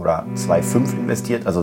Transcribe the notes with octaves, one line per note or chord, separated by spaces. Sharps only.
B2 G3